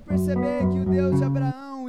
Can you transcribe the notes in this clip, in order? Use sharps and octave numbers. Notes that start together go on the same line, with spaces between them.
F#2
B3
F#2
F#2
C#3